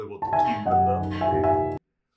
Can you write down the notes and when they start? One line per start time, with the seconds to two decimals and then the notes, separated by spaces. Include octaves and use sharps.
0.22 A5
0.33 D#3 E5 G#5
0.66 F#2 D#5 F#5
0.99 D#3
1.21 E5 G#5
1.32 D#2
1.43 E5 G#5